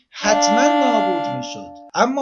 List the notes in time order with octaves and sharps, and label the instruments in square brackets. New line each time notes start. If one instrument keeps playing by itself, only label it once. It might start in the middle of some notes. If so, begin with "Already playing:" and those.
[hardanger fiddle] D4 F5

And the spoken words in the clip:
حتما نابود می‌شد. اما